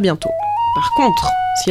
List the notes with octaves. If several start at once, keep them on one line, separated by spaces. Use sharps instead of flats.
E5
G#5
A#5
B5
A#5
F#5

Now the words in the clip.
bientôt. Par contre, si